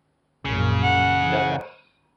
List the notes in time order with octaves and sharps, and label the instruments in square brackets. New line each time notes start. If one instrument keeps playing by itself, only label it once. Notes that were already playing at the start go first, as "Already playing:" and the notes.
[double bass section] A#1 F#2 A#2 [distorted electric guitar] C#3
[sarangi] F#5
[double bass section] E3